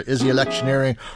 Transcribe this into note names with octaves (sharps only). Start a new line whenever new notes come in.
A3 B3 C#4 D#4 F#4 G4
F2 G#4 E5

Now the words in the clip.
Is he electioneering